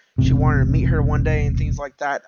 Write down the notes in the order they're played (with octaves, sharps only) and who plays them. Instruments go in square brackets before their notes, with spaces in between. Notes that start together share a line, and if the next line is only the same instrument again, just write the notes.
[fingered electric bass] E1 A1 C3